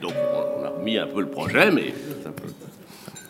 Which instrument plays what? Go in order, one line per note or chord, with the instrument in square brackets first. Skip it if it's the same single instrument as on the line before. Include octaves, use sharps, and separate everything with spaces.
[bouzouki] C#3 B3 C#4 D5